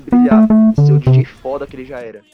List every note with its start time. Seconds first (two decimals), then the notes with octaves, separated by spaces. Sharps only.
0.12 B3
0.31 A3
0.50 A3
0.78 D3
1.07 C3